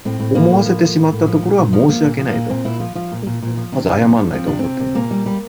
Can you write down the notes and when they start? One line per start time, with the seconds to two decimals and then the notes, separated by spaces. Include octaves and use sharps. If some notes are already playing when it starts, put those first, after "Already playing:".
0.05 A2 C4
0.20 A2
0.35 A2 A#3
0.50 A2
0.65 F3
0.82 A2
0.96 A2
1.12 A2
1.27 F3
1.42 A#2
1.58 A#2
1.73 F3
1.88 F3 A#3
2.04 A#2
2.19 F3
2.29 A#2 A#3
2.49 A#2 C4
2.65 A#2 E4
2.80 F3 F4
2.95 F3 F4
3.12 A#2
3.26 A#2
3.42 A#2
3.57 F3
3.72 C3 D4
3.87 C3
4.03 F3
4.18 F3
4.33 F3 C4
4.47 C3 D4
4.59 C3 C4
4.80 C3
4.95 A#2 A#3
5.11 G3
5.26 G3